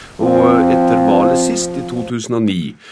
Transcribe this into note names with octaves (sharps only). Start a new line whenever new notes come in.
F3 C4